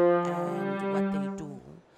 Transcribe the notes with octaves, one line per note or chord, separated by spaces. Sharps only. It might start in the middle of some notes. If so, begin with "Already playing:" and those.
Already playing: F3
G3